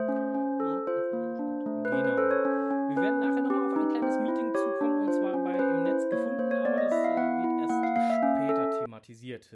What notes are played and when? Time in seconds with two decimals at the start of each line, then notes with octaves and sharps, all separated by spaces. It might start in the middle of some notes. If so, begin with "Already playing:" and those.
Already playing: A3 C5
0.08 C#4
0.35 C#4
0.60 A4
0.87 F4 C5
1.13 A#3
1.39 D4
1.66 A3
1.85 B4
1.92 C#4 C5
2.05 B4
2.17 A4 C5
2.31 C#5
2.45 C#4
2.71 C#4
2.96 C#4 B4
3.24 C#4
3.50 G4
3.76 D#4
4.02 C4 C5
4.28 E4
4.55 G4 C#5
4.81 D4
5.07 F4 C5
5.34 C#4
5.54 C5
5.59 C#4 B4
5.85 E4 C5
6.12 A#3 C#5
6.38 A#3 C5
6.51 C#5
6.65 B3 D5
6.78 D#5
6.92 E4 E5
7.04 F5
7.17 B3 F#5
7.44 E4
7.69 A#3 F#5
7.83 F5
7.96 A#3 F5
8.10 E5
8.23 C#4
8.49 A4